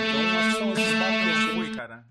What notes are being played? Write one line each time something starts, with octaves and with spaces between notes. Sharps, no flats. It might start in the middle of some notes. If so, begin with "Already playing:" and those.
Already playing: A3
A3